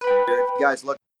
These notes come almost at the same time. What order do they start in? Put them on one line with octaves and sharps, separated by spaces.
B4 B5 G5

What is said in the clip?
If you guys look